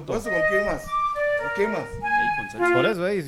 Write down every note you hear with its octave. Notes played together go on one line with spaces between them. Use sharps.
D#5
D6
D5
A#4
G#5
F4